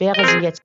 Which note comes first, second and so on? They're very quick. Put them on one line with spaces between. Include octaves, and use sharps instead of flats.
D#5 A#4 C4 G#4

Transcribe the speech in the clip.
Wäre sie jetzt